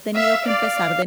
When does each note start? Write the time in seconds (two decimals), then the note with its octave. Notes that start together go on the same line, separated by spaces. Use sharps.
0.15 E5 F5
0.47 D5 F5